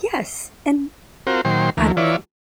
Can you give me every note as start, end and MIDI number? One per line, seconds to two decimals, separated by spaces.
1.27 1.41 60
1.27 1.41 65
1.27 1.41 66
1.27 1.41 70
1.27 1.41 72
1.45 1.70 46
1.45 1.70 51
1.45 1.70 54
1.45 1.70 72
1.45 1.70 79
1.45 1.70 84
1.77 1.92 38
1.77 1.92 52
1.77 1.92 58
1.97 2.16 52
1.97 2.16 64
1.97 2.16 65
1.97 2.16 71
1.97 2.16 73
1.97 2.16 74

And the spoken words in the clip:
yes, and I don't know.